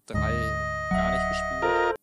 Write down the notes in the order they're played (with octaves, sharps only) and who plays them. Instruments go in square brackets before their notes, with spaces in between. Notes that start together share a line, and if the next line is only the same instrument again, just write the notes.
[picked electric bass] D2 G#2 [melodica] D#5
[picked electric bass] D1 A#1 F#3 [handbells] E5 F#5
[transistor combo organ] F4 A#4 [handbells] A4 C5